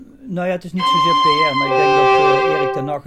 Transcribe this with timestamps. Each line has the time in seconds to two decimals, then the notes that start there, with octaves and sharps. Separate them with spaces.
0.80 C6
1.67 G4 C5